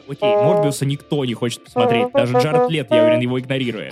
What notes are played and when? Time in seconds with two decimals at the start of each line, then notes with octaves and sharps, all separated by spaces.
0.22 G#3
1.76 B3
1.87 A#3
1.99 B3
2.15 C#4
2.34 B3
2.53 B3
2.92 D#4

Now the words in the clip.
Окей, Морбиуса никто не хочет посмотреть. Даже Джаред Лет, я уверен, его игнорирует.